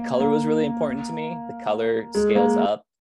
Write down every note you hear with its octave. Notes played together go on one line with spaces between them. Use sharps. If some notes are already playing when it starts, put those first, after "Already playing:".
Already playing: A#3
A#3
G#3
A#3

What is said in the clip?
color was really important to me. The color scales up